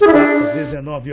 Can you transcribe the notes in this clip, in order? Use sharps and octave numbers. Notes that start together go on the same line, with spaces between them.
G#4
E4
D4